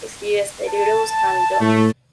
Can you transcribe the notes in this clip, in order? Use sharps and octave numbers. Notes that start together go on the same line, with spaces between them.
A5
A2 A3